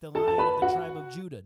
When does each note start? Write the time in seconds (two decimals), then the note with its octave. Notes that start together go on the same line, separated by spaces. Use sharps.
0.15 A4 A5
0.28 A5
0.38 B4 B5
0.62 F#4 F#5